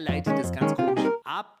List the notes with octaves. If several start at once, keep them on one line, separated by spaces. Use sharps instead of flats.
F2
D#3 G#3 C#4
F2
D#3 G#3 C#4
C3 F4
G4
G3 C4 D#4 G#4
A#4